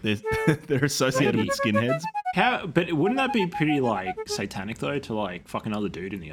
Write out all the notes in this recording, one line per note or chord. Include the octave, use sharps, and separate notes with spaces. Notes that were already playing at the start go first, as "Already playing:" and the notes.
A4
C5
G#4
A4
C#5
C#5
C#5
E5
A5
G#5
F#5
F#5
F#5
F#5
G#5
A5
G#5
F#5
G#5
G#5
F#5
A4
G#4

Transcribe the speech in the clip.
they're, they're associated Maybe. with skinheads. How? But wouldn't that be pretty like satanic though to like fuck another dude in the